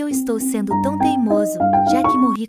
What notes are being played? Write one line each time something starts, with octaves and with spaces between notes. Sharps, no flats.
C4
C4
G2 A#5
C4 G5
D#4 D#5
G2 F5
G5
D#4 F5
C#6
C4